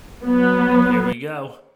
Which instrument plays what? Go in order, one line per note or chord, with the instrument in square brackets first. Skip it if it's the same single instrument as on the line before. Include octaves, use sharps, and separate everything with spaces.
[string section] F#3 B3